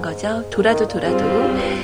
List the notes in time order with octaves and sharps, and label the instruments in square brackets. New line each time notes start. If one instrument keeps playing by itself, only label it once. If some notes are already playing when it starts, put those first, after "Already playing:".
Already playing: [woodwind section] G#2
A#2
D#3
A#2
[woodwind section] G#2 [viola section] G3 C4 F4
[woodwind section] G2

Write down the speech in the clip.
거죠. 돌아도 돌아도